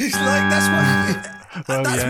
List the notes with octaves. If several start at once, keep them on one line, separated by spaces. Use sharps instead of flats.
G2 G#5